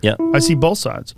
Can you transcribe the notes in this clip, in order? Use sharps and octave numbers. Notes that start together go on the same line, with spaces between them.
E4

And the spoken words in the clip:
Yeah. I see both sides.